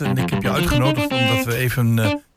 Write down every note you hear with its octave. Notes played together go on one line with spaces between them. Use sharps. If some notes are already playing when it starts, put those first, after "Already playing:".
G2
F2
G2
G2
F3
D4
D#4
D4
C4
D4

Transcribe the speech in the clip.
En ik heb je uitgenodigd omdat we even